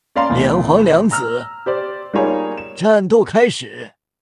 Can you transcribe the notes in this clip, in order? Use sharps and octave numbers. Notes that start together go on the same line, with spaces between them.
C#4 D5 F5 A#5 C6
D2 B2 E3
A#5 E6 F6
G4 C5 D5
G3 A#3 D#4 F4 G#4 C#5
E7